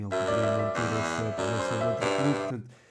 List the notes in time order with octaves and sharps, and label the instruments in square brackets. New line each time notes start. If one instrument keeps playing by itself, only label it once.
[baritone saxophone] F#2 [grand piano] E5
[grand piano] D5
E5
E5
[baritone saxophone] E2 [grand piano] D5
[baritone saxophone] F#2 [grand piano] D5
[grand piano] C5
E5
[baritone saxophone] G2 [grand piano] D5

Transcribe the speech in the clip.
ele poderia não ter essa projeção noutro clube, portanto,